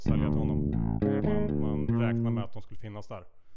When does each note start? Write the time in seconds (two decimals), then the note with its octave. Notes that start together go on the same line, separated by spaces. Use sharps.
0.06 E1 D2
0.73 A1
1.02 G#2 C#3
1.22 D#2 E3 G#3
1.49 D2
1.89 A#2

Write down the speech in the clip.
sälja till honom. Man, man räknar med att de skulle finnas där.